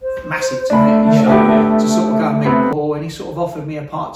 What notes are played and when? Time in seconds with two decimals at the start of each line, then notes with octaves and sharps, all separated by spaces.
0.01 C5
0.70 A3 D4 B5
1.28 D3 B3 G4
2.45 C3 B3 C4